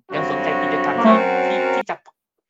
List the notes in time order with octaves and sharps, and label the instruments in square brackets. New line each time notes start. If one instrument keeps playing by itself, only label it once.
[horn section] G2 D3 F#3 C4 F#4
[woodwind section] A#3
[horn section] F#2 F#3 C4 F#4 A#4 [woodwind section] A3